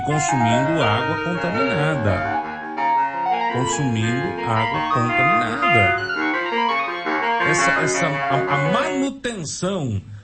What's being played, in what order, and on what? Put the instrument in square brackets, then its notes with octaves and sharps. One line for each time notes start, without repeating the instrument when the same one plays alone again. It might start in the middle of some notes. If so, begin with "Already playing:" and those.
Already playing: [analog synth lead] F#5
[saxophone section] F4
[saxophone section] D#4 [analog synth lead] G#5
[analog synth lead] F5
[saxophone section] C#3
[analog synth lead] D#5
[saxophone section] C#3 [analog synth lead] D#5
[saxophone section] A#4
D#4
A#4
[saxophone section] C#3 [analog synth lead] C#5
[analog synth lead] D#5
[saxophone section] A#4
[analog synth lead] C#5
[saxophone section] D#2 [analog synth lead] C#5
[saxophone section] D#2
[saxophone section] C#3 [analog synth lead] D#5
[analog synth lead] F5
[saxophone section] D#2 [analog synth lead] F#5
[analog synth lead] G#5
[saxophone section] D#2
D#2
[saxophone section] C#3 [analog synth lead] A#5
[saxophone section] C#3
F3
[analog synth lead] F#5
[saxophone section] A#3 [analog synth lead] G#5
[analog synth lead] A#5
[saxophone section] F2 [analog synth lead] B5
[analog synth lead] B5
[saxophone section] A#3
[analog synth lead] G#5
[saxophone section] F2
F3
F2
A#3
[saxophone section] A#3 [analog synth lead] B5
[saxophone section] D#3 [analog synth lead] C#6
[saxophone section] D#3 [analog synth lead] D#6
[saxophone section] F4
D#3
A#3
F4
F#3
[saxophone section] C#3 [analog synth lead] F#6
[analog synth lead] F6
[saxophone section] D#2
[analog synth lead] C#6
[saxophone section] F3 [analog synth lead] B5
[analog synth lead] A#5
[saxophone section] A#3
[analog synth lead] B5
[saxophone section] C#3 [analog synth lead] C#6
[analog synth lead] D#6
[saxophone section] F3 [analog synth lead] C#6
[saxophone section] D#2
A#3
F3
C#3
[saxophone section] F#2 [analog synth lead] D#5
[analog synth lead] D#5
[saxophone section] C#3
[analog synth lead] C#5
[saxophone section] C#3
[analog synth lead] F5
[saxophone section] F#2
[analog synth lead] D#5
[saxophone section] F#2 [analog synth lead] C#5
[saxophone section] B3
F#3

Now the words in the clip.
consumindo água contaminada. Consumindo água contaminada. Essa, essa, a, a manutenção